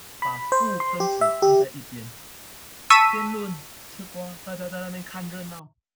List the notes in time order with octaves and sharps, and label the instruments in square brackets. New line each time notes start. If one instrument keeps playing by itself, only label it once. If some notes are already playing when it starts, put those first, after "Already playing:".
[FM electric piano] B5
C5
C6
G4
E5
G4
[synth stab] A5 C#6 E6 B6 D#7